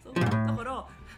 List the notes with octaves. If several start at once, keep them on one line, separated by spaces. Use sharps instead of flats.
F3
A#2
G#2
A2